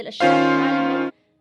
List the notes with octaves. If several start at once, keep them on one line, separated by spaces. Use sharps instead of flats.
D#3 C#4 F4 C5 F5